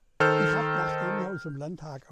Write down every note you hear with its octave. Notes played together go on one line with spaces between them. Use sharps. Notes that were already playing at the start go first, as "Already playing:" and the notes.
D#3 A4 C5 F6 G6